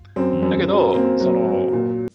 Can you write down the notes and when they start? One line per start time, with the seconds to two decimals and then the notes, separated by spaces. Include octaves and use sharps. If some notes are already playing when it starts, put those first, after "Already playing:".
0.16 F#2 C4
0.42 F#2
0.68 F#3
0.94 A#3 C4
1.20 F#3
1.47 F#3
1.73 A#2